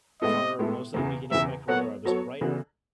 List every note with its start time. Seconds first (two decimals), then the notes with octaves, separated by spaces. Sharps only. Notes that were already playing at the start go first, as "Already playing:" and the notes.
0.22 A2 G#3 B3 E4 A4 D#5
0.59 A2 G#3 B3 E4 A4
0.94 E2 C#3 E3
1.31 E2 C#3 E3 E5
1.68 F#3 B3 F#4 A4 C#5 F#5
2.05 F#3 B3 F#4 A4 C#5
2.41 C#3 E3 B3 F#4